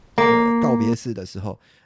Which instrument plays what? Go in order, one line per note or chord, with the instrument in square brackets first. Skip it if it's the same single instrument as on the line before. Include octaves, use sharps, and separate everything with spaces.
[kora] A#3